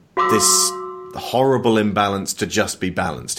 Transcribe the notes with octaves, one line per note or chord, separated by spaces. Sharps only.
F#4 F5 C6 D6 E6